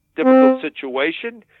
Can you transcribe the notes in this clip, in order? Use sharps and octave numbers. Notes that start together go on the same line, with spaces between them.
C4